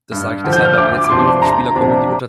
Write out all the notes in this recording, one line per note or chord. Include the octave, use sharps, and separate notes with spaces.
G2
D3 F3
G6
F6
D2 D6
D6
C3 F3 D4 C6
D2 A#5
C3 F3 D4